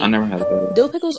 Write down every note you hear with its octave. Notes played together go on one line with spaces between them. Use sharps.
D5